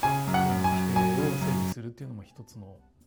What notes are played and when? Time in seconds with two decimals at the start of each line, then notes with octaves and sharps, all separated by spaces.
0.03 C#3 G#5
0.27 F#2
0.34 F#5
0.50 F#2
0.64 G#5
0.72 F#2
0.95 F#3 G#5
1.18 C#3
1.41 F#2